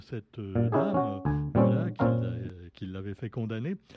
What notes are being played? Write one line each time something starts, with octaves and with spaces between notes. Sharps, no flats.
A#2
C#4 D#4 E4 G4 G#4
C#4 F#4
D2 G#5
A#2 G3 C4 C#4
A#2 C4 C#4 F5 A#5